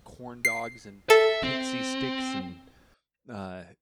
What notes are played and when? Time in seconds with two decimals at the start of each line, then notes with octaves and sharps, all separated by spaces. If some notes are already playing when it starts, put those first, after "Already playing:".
0.45 C7
1.10 A4 E5
1.43 C4